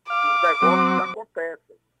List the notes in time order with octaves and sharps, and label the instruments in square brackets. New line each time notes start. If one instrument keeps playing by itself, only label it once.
[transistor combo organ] F5 [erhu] D6
[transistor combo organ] F#3 C4